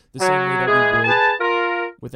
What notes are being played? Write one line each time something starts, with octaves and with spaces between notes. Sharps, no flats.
F#3
E3 G#3 G#4
G#4 B4 A5
F4 A#4